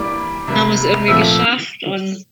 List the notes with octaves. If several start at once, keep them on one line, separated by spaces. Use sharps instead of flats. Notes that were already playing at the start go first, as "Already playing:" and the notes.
Already playing: E3 G3 A#3 D5 D6
C3 G3 A#3
A#2 F3 A3 C4 E5 E6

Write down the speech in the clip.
haben wir es irgendwie geschafft und